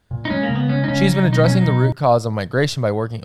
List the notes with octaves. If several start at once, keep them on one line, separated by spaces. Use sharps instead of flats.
A#2
D#4
G#3 C#4
A#3
C#3
B3
G#3 C#4
D#4
C#3 C#4
F#3 D#4
B2
D#4
F#3 C#4
D#4
B2